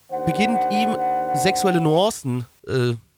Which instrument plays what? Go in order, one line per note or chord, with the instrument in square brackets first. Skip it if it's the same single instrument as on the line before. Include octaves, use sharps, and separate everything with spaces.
[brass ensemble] D#2 D4 C5 F#5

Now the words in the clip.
beginnt ihm sexuelle Nuancen äh,